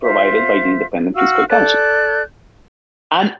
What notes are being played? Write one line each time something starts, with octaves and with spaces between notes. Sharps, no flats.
F4 C5 E5
F#4 F5 E6
A4 D5 F#6 G6